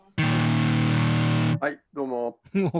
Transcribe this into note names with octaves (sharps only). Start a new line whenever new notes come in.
A#2 D#3